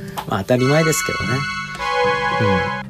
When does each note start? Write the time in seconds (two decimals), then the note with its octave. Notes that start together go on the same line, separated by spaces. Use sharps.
0.57 C#6 E6 F#6 C7 C#7
1.78 B4 C#5 G#5 C6 C#6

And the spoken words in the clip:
まあ当たり前ですけどね。うん。